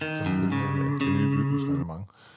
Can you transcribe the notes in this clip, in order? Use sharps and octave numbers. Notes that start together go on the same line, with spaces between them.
D#3
F#2
C#3
C#3